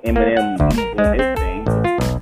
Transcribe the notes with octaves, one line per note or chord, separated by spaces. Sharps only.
A#3
F#5
D2
A#4
G#3
C4
A4
A1
F4
B1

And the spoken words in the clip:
Eminem, he's doing his thing, but you